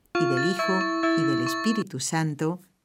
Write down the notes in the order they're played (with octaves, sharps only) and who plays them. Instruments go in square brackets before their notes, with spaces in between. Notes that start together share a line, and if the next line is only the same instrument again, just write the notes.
[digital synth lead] F4 [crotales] C#6
[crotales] A6
[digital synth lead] E4 [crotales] C#6
[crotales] C#6
[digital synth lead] E4 [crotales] A6
[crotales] A6
C#6